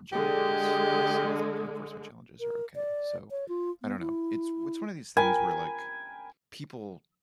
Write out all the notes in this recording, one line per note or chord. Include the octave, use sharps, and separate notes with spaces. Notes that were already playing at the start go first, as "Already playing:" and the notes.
D3 G#3 G4
A#4
D5
C#5
F4
B3
E4
A#4 G5 G#5 B5